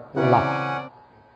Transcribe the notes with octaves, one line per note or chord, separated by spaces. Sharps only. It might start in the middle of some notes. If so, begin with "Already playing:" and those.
C#3 E3 C4 C#4 A#4 D5 E5 F#5
G#5